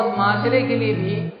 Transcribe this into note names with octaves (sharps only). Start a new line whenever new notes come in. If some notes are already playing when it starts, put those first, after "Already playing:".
Already playing: G#3 F#5
A#2
C#4
A#2
E3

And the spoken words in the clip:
उस माशरे के लिए भी